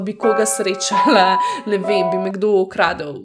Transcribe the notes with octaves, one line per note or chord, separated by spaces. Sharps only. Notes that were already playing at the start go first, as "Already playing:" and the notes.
C#5 G5 E6
G#5 B5 C6
E5 F#5